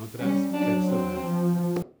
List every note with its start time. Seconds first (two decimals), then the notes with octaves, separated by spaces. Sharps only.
0.19 G3 C#4
0.54 F#3 D4
0.88 C4
1.23 F3